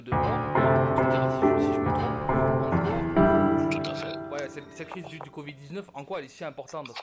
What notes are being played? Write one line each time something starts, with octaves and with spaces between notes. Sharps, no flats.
D2
C3 A3
C3
A3 D4 G4
D2
C3 A3
E2
D3 G3 E4